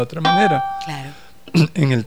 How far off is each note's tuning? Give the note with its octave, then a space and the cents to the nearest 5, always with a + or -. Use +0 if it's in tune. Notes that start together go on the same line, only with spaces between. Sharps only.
G5 +0 D6 -20